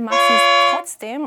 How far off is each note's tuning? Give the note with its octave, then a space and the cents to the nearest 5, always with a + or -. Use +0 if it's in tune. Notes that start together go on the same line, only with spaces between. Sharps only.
F4 -10 C#5 +30